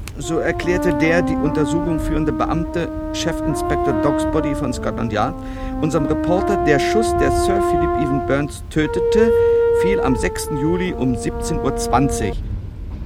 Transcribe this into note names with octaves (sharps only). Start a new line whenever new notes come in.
F4
D4
C4
D4
D#4
D#4
F4
D#4
D4
A3
C4
C4
D#4
F4
A#4
A4
A4
A#3
A#3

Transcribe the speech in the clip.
so erklärte der die Untersuchung führende Beamte, Chefinspektor Dogsbody von Scotland Yard, unserem Reporter, der Schuss, der Sir Philip Evan Burns tötete, fiel am 6. Juli um 17.20 Uhr.